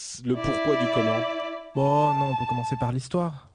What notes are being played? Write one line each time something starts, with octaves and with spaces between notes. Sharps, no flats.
E4 D5
A5